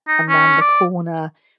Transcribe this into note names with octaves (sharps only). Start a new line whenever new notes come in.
D#4
C#4
D5